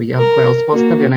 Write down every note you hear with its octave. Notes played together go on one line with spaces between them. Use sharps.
A#4
A#3 F#4